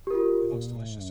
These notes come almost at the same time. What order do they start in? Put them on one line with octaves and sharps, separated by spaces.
G4 A#4 F4